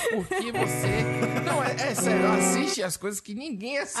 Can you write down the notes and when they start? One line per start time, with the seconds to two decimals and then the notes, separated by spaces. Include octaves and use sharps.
0.53 B2 D3
2.02 F#3 A#3 C4 F#4 G4